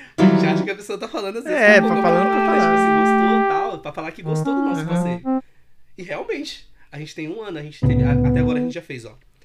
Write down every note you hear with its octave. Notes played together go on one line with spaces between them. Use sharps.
D#3 E3 F#3 G3 E4 F4
A3 G4
D#3
C#4
F3
C4
C2 A2 C#3 B3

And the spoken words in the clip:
a gente acha que a pessoa tá falando às vezes. É, com pra falando pra falar, Tipo assim, gostou tal, pra falar que gostou do nosso Aham. passeio. E realmente, a gente tem um ano, a gente teve. a- Até agora a gente já fez, ó.